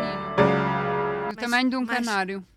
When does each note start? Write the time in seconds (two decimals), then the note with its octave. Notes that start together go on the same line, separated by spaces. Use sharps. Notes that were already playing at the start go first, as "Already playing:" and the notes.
Already playing: D2 D3 F#3 D5 E5
0.38 C#2 C#3 F#3 D5